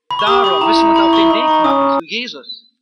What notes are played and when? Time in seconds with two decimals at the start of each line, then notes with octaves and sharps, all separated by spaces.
0.11 B5
0.19 C#6
0.27 G4 D#6
0.44 B5
0.61 E4 A#5
0.79 A#5
0.96 B5
1.13 C#6
1.31 D#4 B5
1.48 C#6
1.64 C#4 D#6